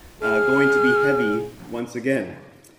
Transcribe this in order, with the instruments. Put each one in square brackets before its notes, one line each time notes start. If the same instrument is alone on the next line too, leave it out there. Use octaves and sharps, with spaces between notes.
[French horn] G#4 [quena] F6